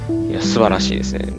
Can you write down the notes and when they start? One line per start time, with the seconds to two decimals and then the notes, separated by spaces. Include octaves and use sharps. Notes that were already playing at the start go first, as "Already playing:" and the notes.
Already playing: A2
0.09 E4
0.44 G3
0.79 G3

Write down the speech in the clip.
いや、素晴らしいですね。